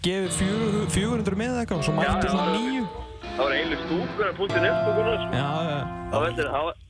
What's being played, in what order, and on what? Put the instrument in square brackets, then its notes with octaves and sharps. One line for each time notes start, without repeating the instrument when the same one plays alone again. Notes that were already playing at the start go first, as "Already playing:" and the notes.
[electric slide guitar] F2 D5 [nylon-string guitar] G#2 D#3 F#4
[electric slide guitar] G3 [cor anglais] F#4 [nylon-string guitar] G#4 C5 E5
[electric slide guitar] D#4 G5 A5 [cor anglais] A4
[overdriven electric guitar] G#3 F4
E4 F#5
F#2 G3
E3
F3 A5
A2 C3
[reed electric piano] A2 [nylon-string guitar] F3 [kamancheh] C4 F4 [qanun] E5 D6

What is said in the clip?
gefi fjögur- 400 miða eitthvað Já, það. Það var heilu stúkur að punktu nefn stúkuna, sko. Já, já. Heldur það,